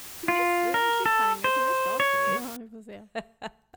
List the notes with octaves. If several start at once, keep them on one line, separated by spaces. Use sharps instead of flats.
F4
A#4
A4
C5
C#5